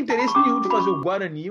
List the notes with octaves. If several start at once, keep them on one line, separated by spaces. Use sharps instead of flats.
A5
B5
C#6
C#4 D6
F#4
B5
C#6